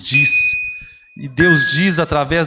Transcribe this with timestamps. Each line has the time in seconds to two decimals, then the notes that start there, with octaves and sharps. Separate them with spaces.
0.14 D#7
1.40 G#6